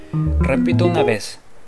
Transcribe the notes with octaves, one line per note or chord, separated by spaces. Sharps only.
D#3
D2
F3
B3
A2
F4
G#4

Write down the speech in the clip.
Repito una vez,